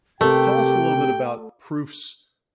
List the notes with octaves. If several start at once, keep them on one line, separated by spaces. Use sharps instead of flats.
C3 A3 G4 A#4 G5